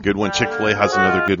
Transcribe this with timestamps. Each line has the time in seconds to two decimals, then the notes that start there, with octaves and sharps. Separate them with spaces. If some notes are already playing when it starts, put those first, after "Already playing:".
0.19 G3
0.34 D3
0.48 A#3
0.63 D3
0.78 F3 G#4
0.92 A2 F#4
1.07 G#3 F4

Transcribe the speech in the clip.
a good one. Chick Fil A has another good